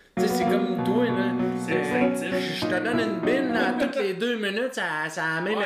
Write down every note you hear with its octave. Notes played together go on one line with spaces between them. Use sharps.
F#3 A#3
B3
A#3
F#3
B2
B2
F#3
F#3
B3
F#3 C#4
F#3 C#4
A#2 D#4
A#2 E4
F#3 D#4
A#3
F#3 B3